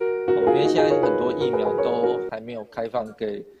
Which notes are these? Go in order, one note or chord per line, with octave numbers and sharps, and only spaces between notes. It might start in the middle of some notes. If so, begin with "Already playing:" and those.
Already playing: F#4 A#4
F#4 A#4
A#4
F4 G#4
D#4 F#4
F4 G#4
A#4 C#5
G#4 B4
F#4 A#4
G#4 B4
G#4 B4
A#4 C#5
F#4 A#4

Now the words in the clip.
哦，因为现在很多疫苗都还没有开放给